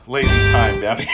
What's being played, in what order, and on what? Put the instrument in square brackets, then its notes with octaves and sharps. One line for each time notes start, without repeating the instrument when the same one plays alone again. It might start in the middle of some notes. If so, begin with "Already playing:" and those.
[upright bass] G1 G2 [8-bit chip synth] C#2 G6 [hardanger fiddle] G4 D6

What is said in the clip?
lazy time down